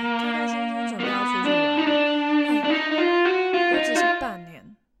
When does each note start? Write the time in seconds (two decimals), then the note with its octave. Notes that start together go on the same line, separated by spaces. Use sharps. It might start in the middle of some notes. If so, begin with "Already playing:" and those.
Already playing: A#3
1.00 A#3
1.04 B3
1.45 D4
1.77 D#4
1.87 D4
2.64 D4
2.70 D#4
2.91 D#4
2.98 F4
3.25 F#4
3.54 F4
3.74 D#4
3.95 F4